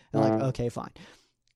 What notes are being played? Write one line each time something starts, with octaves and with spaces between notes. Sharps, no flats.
A2